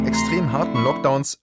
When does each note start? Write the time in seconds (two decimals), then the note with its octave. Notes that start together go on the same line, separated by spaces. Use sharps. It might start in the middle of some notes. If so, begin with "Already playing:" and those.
Already playing: D2 C3 E3 A3
0.13 A#5 C6
0.45 D3 F3 A3 C4 E4
0.75 B5 C#6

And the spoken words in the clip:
extrem harten Lockdowns